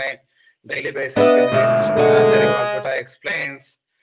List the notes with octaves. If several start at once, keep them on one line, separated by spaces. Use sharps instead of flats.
B3 D4 B4 D#5 E5
D2 G#2 B2 E5
B2 D3 G#3 F#4 A4 D#5